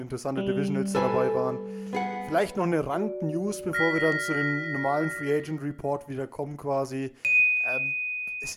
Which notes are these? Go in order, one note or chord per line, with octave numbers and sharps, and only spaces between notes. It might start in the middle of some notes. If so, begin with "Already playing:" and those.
G3
A4 B4 G#5
B3 G#4 F#5
F#4 D5
F6 A#6 B6
D#7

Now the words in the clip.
interessante Divisionals dabei waren. Vielleicht noch eine Rand-News, bevor wir dann zu dem normalen Free Agent Report wieder kommen quasi. Ähm, es